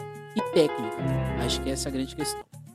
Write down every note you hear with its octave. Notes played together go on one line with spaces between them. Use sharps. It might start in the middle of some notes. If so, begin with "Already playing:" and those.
Already playing: G#4
B4
F4
G#4
F4
C2 C3 E3 E4
G#4
F4
E4
F4
G#4